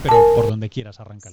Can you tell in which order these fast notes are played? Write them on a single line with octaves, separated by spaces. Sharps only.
A5 A#4 G#5